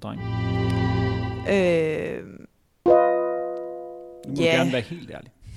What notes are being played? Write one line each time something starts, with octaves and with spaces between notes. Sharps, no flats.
A1 F2 G4 B5
F4 B4 D#5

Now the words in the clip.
drenge? øh, Nu må Ja. du gerne være helt ærlig.